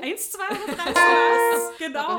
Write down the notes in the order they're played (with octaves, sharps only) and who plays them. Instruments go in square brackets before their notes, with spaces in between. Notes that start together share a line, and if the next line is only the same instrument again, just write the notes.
[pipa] F4 [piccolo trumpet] A#4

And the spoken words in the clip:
1, 2 oder 3, so heißt es. Da Genau.